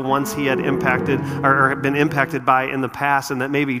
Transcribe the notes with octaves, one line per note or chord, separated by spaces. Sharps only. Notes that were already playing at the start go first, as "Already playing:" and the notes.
G#3
A3
G#3
F#3
E3
F#2
G#2
D#3
C#3
D#3
D#3
E3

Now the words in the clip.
ones he had impacted or, or been impacted by in the past, and that maybe